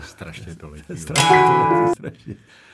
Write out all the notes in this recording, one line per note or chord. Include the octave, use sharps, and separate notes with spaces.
D3 E3 G#5
F#4 B6
F4